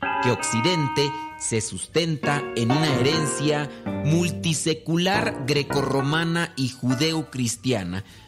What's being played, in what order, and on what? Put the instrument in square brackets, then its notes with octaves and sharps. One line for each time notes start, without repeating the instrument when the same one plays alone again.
[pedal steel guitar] C#4 G4 G#4 A5 B5
D#4
[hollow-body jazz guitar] A#3 F#4 [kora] C#5 [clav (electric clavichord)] F5
[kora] D#4 A#4 [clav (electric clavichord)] F#4 A5 [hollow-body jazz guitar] F#5
[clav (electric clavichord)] A1 C3 [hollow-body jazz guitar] F4
[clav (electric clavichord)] A#3 G4 [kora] C5
[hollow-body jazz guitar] G2 D4
[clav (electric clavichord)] A#1 E3 G#5 A#5
C2 A#4 B4
F#4
D4 E5